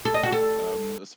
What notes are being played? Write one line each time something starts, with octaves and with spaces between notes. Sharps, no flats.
A4
D#5
F#4
A4